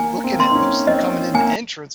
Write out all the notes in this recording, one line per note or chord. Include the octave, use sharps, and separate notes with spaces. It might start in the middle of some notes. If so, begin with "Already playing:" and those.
Already playing: A#3 G#5
C4
A#3
C4 C6
D#4
C#4
C4 D#5
A#3 G#5